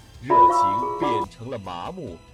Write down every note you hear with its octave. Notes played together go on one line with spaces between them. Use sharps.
F4 D5 E5 A#5 B5
E4 C5 F5 C#6 E6
G#4
E4 F4 D5 F#5 A5 D6